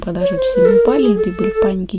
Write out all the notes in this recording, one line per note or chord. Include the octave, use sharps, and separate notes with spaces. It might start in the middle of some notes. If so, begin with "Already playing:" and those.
C#5
C5
B4
A4
A#4
A4
G#4
A4